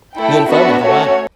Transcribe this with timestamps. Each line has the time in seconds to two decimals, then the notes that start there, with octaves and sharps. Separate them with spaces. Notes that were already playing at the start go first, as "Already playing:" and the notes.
0.17 A3 E4 A4 G5
0.50 B3 D4 F#4 E5
0.83 A3 C#4 F#4 A4 C#5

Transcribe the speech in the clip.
เงินเฟอ้อหมายความว่า